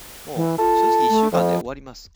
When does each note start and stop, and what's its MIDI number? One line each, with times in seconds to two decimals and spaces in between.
0.36 0.56 52
0.59 1.05 65
0.59 1.25 69
1.09 1.28 57
1.33 1.57 41
1.33 1.59 53